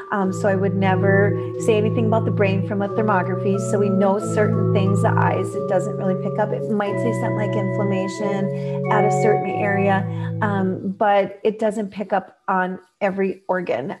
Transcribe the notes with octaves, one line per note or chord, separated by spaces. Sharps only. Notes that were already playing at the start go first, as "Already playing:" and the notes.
Already playing: G4
A2 E3
F#4
A2 E3
B2 F#3 G4
A3 A4
A2 E3 A3 A4
F#4
G4
C#3 F#3
B2 F#3 E4 E5
C#3 F#3
F#4 F#5
A2 E3